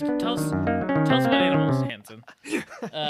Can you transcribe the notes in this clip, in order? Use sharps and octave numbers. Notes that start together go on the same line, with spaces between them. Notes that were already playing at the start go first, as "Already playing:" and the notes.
Already playing: D4
B3
F#3
D#3
F#2
A#3 D#4
F#3
C#4
D#3
C3 C4
A#3
C#4
F#3
D#3
C3